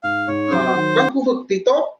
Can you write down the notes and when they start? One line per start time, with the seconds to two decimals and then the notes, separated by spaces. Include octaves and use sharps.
0.03 G#2 F5
0.28 G#2 C#5
0.51 F#3 C5
0.75 D#3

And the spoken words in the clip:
à, quanh khu vực thì tốt.